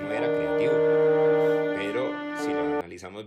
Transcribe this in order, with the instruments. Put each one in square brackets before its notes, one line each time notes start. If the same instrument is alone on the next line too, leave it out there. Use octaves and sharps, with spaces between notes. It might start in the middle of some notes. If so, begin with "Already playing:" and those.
Already playing: [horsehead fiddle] D4
[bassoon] D3
D#3
D#3
D3